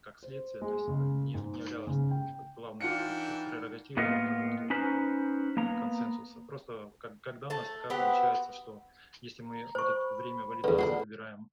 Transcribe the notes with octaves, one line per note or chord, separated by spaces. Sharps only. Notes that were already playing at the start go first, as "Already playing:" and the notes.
C5
G#3
C#3
G#2
C#3
G5
E3 D4 D#4 F4 F#5 G5 C#7
A2 A#3 B3 F4 A#4 D#5
C#4 D#4 B4 C5
A#3 B3 A#5
A3 A5
B3 C4 F#4 G4
A#5
C5 B5 C#6
E2 D3 B4
A#2 D3 D4 F#5